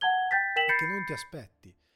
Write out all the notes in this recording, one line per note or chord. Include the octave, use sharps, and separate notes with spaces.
F#5 A5 G#6 G7
G5 G6 A6 B6
A#4 G5 B6 E7 F#7
B5 G6 A6 C7 C#7